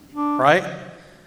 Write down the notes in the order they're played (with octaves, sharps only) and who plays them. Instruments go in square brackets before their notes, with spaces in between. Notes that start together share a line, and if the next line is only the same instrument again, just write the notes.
[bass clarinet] D4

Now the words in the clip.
right?